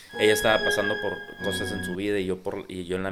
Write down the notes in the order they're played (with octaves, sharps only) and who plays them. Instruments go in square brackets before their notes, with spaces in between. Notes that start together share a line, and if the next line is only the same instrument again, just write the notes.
[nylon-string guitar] A#3 B4 G#5 [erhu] G#6
[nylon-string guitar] G#4 F5
[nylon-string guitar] F#2 F#3 B3 [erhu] G#6